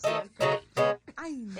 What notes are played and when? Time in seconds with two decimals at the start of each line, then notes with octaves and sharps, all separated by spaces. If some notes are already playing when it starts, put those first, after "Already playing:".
0.04 D#3 A3 D#4 A4
0.40 C#3 F#3 A3 D#4
0.77 C#3 G#3 B3